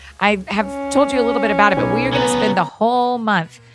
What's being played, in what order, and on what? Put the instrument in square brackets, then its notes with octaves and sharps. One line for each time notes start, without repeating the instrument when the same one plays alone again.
[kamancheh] C#4
[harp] B1 G#5 D#7
[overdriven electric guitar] C#3 B3 [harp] A#5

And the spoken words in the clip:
I have told you a little bit about it, but we are going to spend the whole month